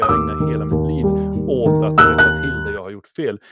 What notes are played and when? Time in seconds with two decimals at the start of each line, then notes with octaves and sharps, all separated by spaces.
0.02 D#6
0.09 D#2 D6 E6
0.40 D#3
0.71 D#2
1.03 G3
1.35 D#2
1.66 D#3
1.98 D#2 E6 F#6
2.18 F#6